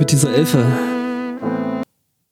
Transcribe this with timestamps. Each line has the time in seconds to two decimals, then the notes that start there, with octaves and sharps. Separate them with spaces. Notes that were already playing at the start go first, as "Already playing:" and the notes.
Already playing: A3 E4 G#4 B4
0.23 B3
0.62 A3 E4 G#4 B4
1.41 A2 E3 B3 C4